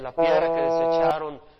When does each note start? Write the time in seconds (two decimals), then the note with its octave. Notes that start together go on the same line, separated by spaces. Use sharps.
0.18 E3
0.30 D#3
0.41 E3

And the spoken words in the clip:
la piedra que desecharon